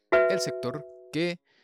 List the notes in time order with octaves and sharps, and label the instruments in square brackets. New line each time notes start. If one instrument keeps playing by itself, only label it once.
[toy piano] F#4 B4 E5 G#5